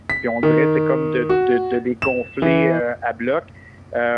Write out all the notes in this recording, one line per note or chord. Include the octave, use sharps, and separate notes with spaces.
B6
D#3
F#4
E7
E3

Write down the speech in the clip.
puis on dirait c'est comme de, de, de, les gonfler à bloc.